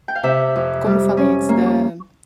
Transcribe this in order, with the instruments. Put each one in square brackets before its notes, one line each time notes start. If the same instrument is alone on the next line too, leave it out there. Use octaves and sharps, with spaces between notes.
[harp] G5
F5
C3 E5
F2
G3
C#4
A#3